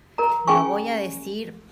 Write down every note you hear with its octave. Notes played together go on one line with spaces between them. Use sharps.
A#4 A#5
C#4 G#4 G5 G#5 C#6